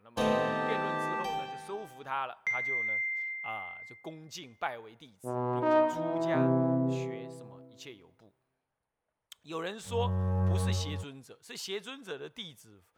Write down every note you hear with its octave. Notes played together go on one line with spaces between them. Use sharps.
D#3 A3 B3 C4 D#4 G4 A5
G5
C7
B2
D#4
E3
C3
F#2